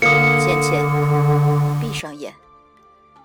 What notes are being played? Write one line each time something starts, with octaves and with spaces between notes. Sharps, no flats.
D3 A#3 D#6 C#7